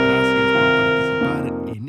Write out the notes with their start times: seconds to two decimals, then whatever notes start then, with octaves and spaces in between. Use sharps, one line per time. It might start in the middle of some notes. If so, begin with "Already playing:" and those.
Already playing: C2 C3 G3 C4 A#4
0.54 C2 C3 D#3 C4 F4
1.21 F2 C3 F3 A#3 D#4